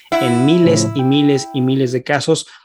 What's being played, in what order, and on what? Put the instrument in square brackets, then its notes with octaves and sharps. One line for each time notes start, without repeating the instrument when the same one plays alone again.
[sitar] E4 [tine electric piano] F#5
[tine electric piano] A2 C#3 F3
G5